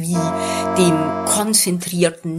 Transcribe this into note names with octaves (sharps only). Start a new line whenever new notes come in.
F#2 A#3 E4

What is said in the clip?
wie dem konzentrierten